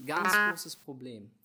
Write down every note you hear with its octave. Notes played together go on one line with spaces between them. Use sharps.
F3
F#3
G#3